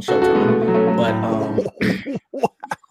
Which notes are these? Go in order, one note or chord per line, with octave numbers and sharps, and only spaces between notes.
C#3 F#4 A4
F#4 A4
E3
G#3 B3
B2 A3
A3
F#3
A3 C#4
F#3 A3
A2
C#3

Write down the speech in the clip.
Showtime. But um,